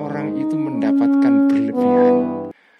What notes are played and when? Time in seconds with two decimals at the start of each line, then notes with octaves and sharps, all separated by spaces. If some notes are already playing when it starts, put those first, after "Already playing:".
Already playing: G#2 D#3
0.19 D#4
0.71 C#4
1.73 G2 E3 B3